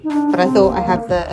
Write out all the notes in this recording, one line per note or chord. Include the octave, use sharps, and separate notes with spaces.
D#4
D4
C4
A#3
A#3